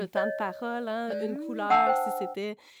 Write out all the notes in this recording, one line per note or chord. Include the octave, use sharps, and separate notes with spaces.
C#5 D#5
D5
D4 F#5 A5 E6
C5 G5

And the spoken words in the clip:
le temps de parole, hein, une Mm. couleur si c'était